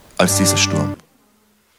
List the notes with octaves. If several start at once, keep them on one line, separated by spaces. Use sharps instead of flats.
G2 G3 D4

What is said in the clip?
als dieser Sturm.